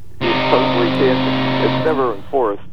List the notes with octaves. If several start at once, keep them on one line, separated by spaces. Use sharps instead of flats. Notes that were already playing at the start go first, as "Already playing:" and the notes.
C3 D#4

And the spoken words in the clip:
You supposedly can't. It's never enforced,